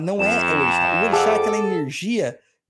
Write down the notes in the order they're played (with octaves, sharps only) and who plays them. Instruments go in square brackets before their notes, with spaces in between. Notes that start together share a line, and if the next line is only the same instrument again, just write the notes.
[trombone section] F2 [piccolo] E7
[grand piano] G#4 F#5 [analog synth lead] A4 [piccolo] D6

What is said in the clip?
Não é, é o orixá. O orixá é aquela energia